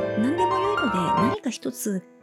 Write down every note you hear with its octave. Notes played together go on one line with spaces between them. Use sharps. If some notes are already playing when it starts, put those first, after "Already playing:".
Already playing: A2 G3 C5 D5
A#5
C6
D6
F6
E6
D6
A#5
A2 G3 C6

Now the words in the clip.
何でも良いので何か一つ